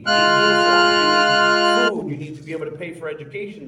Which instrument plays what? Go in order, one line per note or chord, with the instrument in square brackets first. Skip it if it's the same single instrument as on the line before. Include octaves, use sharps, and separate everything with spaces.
[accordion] G#3 F4 F6 F#6